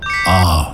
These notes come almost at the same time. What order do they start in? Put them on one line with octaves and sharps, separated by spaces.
G6 D6 C#7 B6